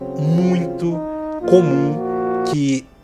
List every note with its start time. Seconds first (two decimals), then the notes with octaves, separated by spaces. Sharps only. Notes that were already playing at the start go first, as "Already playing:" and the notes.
Already playing: C#3 F#3 C4
0.35 F4
0.89 D#4
1.42 A#2 F3 A#3 F4
1.96 F#4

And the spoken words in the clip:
muito comum que